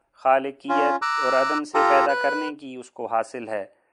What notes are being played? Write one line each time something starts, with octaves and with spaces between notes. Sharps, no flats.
C#4 F4
A#5 D6 E6 F#6
F4 G4 A4 A#5
B4 F#6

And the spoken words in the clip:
خالقیت اور عدم سے پیدا کرنے کی اس کو حاصل ہے،